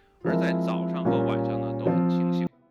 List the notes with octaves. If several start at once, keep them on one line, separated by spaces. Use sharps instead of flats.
F3 G#3 C4 E4 A#4
A#2 G3 C#4 F4 A#4
F3 C4 F4